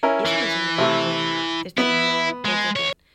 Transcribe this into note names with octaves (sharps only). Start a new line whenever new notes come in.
C#4 E4 A#4
E3
C3 A3
B3 E4
G#3
C#2 C#5